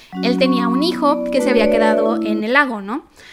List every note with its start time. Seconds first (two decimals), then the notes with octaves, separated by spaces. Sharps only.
0.13 F#3 C#4 F#4
0.45 C#6
0.77 B3 E4
1.08 D5
1.36 A3 D4 F#4 B4
1.48 C#5
1.60 D5
1.71 E5
2.03 A3 E4